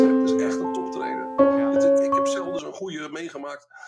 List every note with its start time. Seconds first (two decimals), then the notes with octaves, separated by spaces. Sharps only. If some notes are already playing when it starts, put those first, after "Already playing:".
Already playing: C4 A4
0.28 A4
0.64 A5
1.02 A5
1.38 C#4 C#6
1.76 C#5
2.12 C#6